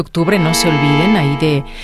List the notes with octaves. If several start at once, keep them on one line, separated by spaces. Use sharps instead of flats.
A#3 E4 G#4 A4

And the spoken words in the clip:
octubre, no se olviden ahí de,